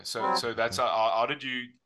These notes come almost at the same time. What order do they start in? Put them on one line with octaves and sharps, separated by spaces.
G3 C4 F#3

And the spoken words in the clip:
So so that's uh, how, how did you